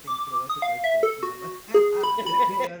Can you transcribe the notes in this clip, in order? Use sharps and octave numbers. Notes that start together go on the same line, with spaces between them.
D6
D#6
F5
E5
A4
F#4
G#4
B5
B5